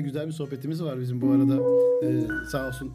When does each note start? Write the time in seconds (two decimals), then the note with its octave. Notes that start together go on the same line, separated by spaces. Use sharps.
1.22 C#4
1.58 B4
2.02 D#4
2.30 F#6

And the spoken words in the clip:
güzel bir sohbetimiz var bizim bu arada Ee, sağ olsun